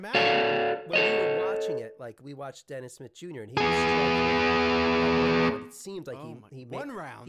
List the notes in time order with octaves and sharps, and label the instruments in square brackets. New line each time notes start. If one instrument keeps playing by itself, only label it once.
[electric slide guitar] F#4 A4 C#5 D5 F5
A4 C#5 D#5
[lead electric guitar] B3 G#4